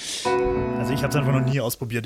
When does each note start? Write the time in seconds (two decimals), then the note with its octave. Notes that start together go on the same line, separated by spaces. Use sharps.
0.25 C#2 F#4 B4
0.55 B2 A3
0.86 C#2
1.16 B2 A3